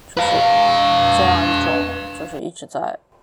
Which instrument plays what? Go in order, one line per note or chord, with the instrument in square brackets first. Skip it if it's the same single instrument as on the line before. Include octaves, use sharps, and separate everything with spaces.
[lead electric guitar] B4 F5